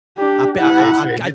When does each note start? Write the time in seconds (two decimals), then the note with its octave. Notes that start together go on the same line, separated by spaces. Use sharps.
0.18 D4 G4
0.57 E4 F#5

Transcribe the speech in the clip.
A, a- É, a- é a evidente.